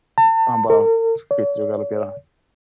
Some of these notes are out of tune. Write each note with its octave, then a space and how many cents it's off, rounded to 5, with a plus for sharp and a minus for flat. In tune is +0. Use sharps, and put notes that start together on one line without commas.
A5 +35
A#4 -45
C#5 +45